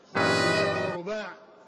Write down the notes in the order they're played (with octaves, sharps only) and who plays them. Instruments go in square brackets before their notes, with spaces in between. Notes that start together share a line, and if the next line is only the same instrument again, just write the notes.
[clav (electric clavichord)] G2 A#2 C#4 [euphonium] E3 [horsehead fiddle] G4 D#5 [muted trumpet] B4